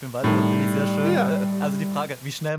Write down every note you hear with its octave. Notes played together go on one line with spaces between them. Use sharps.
A2 D#3 G3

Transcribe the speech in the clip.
dem Waldboden finde ich sehr schön. Ja. Äh, also die Frage, wie schnell